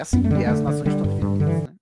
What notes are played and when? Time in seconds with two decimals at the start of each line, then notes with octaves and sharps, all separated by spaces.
0.13 F#2 B3
0.24 A3
0.31 D3 G3
0.46 D3 A3
0.67 D3
0.86 D3 G3
1.04 G2
1.22 G2
1.40 D3
1.47 E3